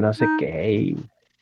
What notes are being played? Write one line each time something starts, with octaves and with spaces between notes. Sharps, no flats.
D#4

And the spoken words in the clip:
no sé qué, y